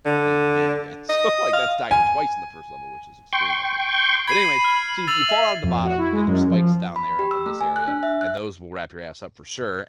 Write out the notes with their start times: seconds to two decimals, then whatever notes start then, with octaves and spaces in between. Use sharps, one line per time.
0.05 D3
1.09 D#5
1.53 F5
1.91 G#5
3.33 G5 C6 C#6
4.27 B5 G#6 C7 D#7
4.64 F6
5.07 E6 A6 F7 F#7
5.29 E5
5.63 F2
5.83 F#4
5.98 E4
6.13 G#3
6.27 F#2
6.50 F3
6.96 B5
7.19 G4
7.31 E6
7.46 A3
7.61 G#5
7.76 F#6
7.88 D4
8.03 E5
8.21 F#6